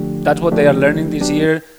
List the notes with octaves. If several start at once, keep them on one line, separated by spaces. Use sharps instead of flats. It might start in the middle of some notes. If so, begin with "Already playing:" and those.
Already playing: D3 F3 A3 D4 G4
D3 F3 A3 D4 G4
F#3 B3 D4 G4